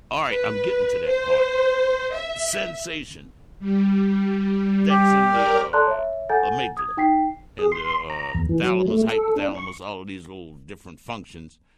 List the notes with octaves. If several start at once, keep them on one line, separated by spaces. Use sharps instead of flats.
B4
C5
E5
G3
G4
A#4 D5 F6
A4 D5 A5 A#5 C6 F#6
C#5 E5
A4 F#5 G#5 A#5 G6 A6
D#6 G#6
D#4 G5 B6 C7
G#4
C6
A#5
E2
E3
F#3
A3
A4
D4
C#6